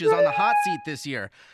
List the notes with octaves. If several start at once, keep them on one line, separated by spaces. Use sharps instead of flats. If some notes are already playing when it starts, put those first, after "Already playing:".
A4
D5
G#5